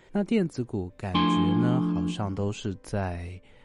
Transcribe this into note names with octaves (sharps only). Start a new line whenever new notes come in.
F3 A3 D4 E4 G#5 C6